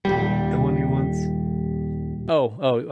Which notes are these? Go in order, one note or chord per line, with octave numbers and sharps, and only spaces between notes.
D#1 A#1 G3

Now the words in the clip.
the one he wants. oh oh.